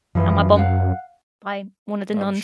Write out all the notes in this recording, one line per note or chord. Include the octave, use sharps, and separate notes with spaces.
F#2 E3 F3
F5 F#5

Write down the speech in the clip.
on my bum by one of the I'm nuns.